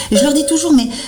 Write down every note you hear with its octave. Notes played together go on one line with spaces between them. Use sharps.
C#5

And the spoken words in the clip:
Et je leur dis toujours, mais